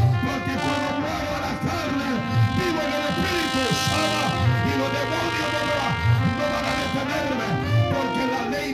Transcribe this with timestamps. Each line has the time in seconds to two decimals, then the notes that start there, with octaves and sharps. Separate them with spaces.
0.13 F4
0.57 D4
1.00 C4
2.72 C4
4.46 A#3
6.18 C4
6.62 C4
7.05 D4
7.34 G4
7.63 D5
7.91 A#4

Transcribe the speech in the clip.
Porque cuando muero a la carne, vivo en el Espíritu. Sama y los demonios no me van no van a detenerme, porque la ley